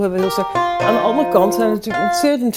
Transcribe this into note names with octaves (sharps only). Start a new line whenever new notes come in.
G4 A#4
F4
F3 D#4 F4
F4 F5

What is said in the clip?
hebben heel sterk. Aan de andere kant zijn er natuurlijk ontzettend